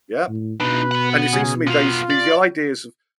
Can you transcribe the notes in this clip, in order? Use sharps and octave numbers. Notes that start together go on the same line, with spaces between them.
A2
B2 D4 D#4 B4
F#5 B5
C#3 G#4
B3 F4 F5
D5